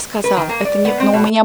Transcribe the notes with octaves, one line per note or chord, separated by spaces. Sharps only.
B4
D#3
A#3
D5
B3
C4
B2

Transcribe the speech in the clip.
сказал, это не... Но у меня